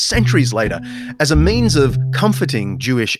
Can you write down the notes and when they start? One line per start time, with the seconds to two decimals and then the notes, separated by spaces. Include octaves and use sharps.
0.14 B2
0.66 B3
1.34 D2
1.51 E1
1.89 C3